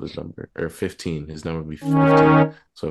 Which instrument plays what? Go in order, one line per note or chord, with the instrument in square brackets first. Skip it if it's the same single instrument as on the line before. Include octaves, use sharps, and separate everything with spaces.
[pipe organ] D#3 C#4